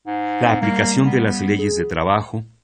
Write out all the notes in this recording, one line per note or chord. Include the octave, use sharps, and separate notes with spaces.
G#2
C4
G3 A#3
B3
G#4